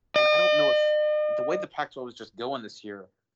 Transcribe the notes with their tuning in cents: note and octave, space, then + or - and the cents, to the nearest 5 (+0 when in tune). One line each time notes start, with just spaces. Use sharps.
D#5 -45